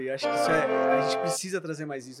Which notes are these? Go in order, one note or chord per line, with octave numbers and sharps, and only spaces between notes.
C3 A#3 D4
A3 C4
F3 A3 C4
A3 C4
F3 A3 C4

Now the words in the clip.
E acho que isso é. A gente precisa trazer mais isso.